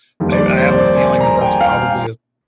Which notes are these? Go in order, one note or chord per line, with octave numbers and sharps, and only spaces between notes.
F2 D#3 G3 A#3
D5
D5
C5
D5
G#5
A#5
G5
G#5
F5
G5